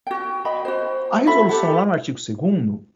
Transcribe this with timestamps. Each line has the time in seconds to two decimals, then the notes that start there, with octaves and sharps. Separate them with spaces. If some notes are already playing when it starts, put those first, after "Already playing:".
0.07 F#4 G5
0.45 D#5 G5 B5
0.65 F#4 C5
1.26 F4 A4 E5 B5
1.49 G4 A4 F#5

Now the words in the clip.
A resolução lá no artigo 2